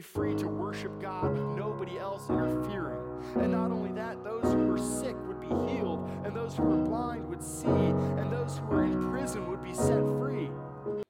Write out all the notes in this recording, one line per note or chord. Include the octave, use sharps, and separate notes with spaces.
G#1 G#2 G#3 C#4
C#2 C#3 G#3 C#4
B1 B2 B3 D#4
F#2 F#3 B3
B1 B2 G#3 B3 D#4
F#1 F#2 C#3 F#3 B3
D#2 D#3 F#3 B3 D#4
F#1 F#2 C#3 B3 D#4
B1 B2 F#3
C#2 C#3 G#3 B3 D#4
G#3